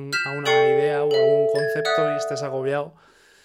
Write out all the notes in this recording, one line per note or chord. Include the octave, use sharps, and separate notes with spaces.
F6 G6 B6 E7 F7
A4 D5 G5 C#6 C7 C#7
A4 E5
G#6 A6
D5 E5 F#5 D#6 F#6